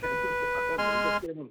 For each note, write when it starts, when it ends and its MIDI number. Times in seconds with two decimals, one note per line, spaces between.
0.03 0.75 71
0.78 1.17 56
0.78 1.17 80
0.78 1.17 84
0.78 1.17 89